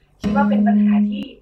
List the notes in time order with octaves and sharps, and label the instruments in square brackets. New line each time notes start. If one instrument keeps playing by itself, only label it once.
[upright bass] G#3